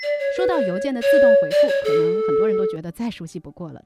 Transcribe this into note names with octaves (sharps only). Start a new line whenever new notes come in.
D5
C#5
B4
C#5
C#5
D5
C#5
A4